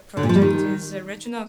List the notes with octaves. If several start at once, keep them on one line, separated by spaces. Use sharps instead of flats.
D3
A#2
F3
G3
D#3